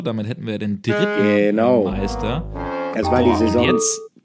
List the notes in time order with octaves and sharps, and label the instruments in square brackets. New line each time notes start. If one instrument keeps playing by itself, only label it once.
[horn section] G#3
[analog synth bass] G#1 [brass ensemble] F#3 A#3 B3
[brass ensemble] F2 C#4 C5
[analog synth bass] F2 [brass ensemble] D#4 [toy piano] G4 G5 A5
[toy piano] G#4 A4